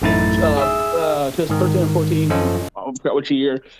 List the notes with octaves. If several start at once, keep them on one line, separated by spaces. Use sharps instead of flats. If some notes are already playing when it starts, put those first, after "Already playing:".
A1 F#2 A3 D#4 E4 A6
G#4 E5 E6
G#2 D#3
F#2 F3 C#4 F4 A4 D#5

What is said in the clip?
uh, uh, 2013 and 14, I forgot which year,